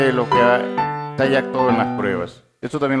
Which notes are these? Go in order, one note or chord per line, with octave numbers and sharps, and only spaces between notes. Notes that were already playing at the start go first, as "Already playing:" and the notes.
Already playing: D3
G3 B3 B5
D3 A5
G3 B3
A5
B2 G5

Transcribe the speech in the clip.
de lo que haya actuado en las pruebas. Eso también